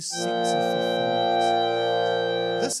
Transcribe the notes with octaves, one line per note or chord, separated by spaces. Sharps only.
A#2 F3 G5